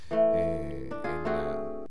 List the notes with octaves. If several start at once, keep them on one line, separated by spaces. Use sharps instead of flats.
E3 A3
D4
F4 G#4
A3 C4 F#4 G#4